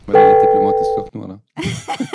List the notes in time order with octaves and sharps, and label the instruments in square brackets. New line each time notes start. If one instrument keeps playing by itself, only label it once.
[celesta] A4 B4 G5